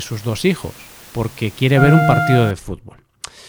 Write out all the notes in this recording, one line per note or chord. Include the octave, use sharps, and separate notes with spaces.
D#3 F5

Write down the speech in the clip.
sus dos hijos, porque quiere ver un partido de fútbol.